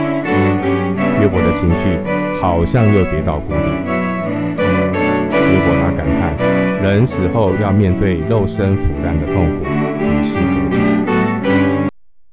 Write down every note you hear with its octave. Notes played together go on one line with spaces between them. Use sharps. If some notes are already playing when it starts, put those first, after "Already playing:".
Already playing: D3 C#4 E4
G2 F#3 B3 D4 F#4 A4
G2 F#3 C#4 G4
C#3 G3 B3 D4 C#5 E5
F#2 E3 B3 D4 B4 D5
G2 E3 G3 B3 A4 C#5
D3 F#3 B3 D4 B4 D5
A2 E3 A3 C#4 E4
A2 F#3 B3 C#5 E5
F#2 E3 A3
F#2 D3 G3 C#4 E4 B4 D5
B2 F#3 B3 E4 C#5 E5
A2 E3 B3 D4
F#2 D3 F#3 A3 C#4 B4 D5
B2 A3 D4 A4 C#5
D3 G3 C#4 E4 B4 D5
E2 C#3 G3
C#3 E3 A3 D4
B2 F#3 C#4 E4 B4 D5
E2 D3 G3 D4
C#3 G3 B3 A4 C#5
A2 E3 B3 D4 G4 B4
B2 F#3 C#4 E4
A2 E3 A3 G4
A2 E3 A3 D4 G4
C#3 E3 A3 D4
B2 G3 D4 G4
D3 A3 C#4 E4 F#4
D3 A3 D4 G4
F#2 C#3 G3 G4
B2 A3 D4 G4
A2 G3 B3 F#4 A4
G2 D3 G3 C#4 G4 B4